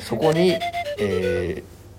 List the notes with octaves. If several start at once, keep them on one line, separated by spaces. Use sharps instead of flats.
D5
E5
E5
F5
F5
D5
G#4
A4
B4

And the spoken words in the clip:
そこに、えー